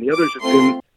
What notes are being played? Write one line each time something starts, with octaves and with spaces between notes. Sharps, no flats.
D6
A3 C4 F4 C6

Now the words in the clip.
The others have been